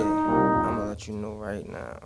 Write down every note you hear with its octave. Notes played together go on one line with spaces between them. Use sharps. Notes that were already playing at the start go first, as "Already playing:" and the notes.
Already playing: D#4
C2 A#2 G3